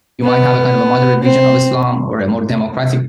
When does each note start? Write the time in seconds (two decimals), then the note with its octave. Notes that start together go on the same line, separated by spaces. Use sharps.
0.24 B3
1.23 C4